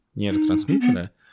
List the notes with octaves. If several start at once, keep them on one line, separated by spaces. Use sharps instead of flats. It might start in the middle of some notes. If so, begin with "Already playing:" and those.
D#4
C#4
B3